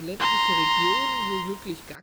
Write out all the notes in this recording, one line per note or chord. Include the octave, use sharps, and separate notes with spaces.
A#5 C6